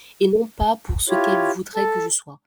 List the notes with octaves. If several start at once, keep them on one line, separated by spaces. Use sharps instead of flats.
E4 F4 G4 C#5
A4 A5